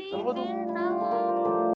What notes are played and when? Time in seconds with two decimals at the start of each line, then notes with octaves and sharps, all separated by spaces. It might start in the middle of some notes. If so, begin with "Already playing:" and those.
0.12 A2 G3 D4 F4
0.69 E4
0.79 F4
0.90 G4
1.01 A4
1.11 G4 A#4
1.29 C5
1.37 D5
1.44 A2 F3 A4 C5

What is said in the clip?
Eu não Sim, vou dormir. vê, tá lá.